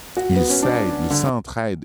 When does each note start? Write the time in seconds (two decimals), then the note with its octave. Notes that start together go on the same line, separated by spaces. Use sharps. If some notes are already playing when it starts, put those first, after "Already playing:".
0.17 F#4
0.36 B3
0.50 C#4
0.63 D4
1.10 D3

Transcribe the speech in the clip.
Ils s'aident, ils s'entraident.